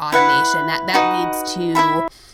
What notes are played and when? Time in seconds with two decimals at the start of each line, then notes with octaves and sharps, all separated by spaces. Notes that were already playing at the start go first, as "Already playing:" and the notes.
0.12 E4 B4 F#5
0.94 D#4 F#4 B4 D#5
1.75 E4 A#4 E5 B5